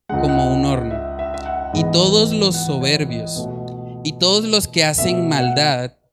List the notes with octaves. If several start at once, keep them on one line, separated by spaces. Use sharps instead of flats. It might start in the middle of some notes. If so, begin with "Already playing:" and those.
C#2 C#3 G#3 F#5
F#5
E5
E5
E5
F#5
G#2 E3 G#3 B3 D#5
F#5
C#5
D#5
B2 A3
B2 A3 E5
F#5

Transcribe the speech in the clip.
como un horno, y todos los soberbios y todos los que hacen maldad